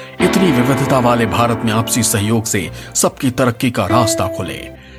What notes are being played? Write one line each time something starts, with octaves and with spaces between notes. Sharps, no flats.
D2 A3 C4 D4 E4 F#4
E4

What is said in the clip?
इतनी विविधता वाले भारत में आपसी सहयोग से सबकी तरक्की का रास्ता खुले।